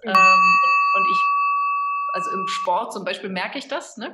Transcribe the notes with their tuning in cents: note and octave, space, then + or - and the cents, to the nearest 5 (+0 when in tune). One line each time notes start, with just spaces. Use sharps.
C#6 +45